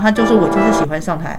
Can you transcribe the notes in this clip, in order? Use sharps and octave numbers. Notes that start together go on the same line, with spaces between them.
A2 E3 G3 A#3 D5
E5